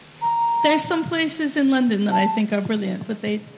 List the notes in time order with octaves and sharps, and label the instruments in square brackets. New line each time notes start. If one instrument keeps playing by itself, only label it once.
[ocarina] A#5
A5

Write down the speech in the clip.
there's some places in London that I think are brilliant, but they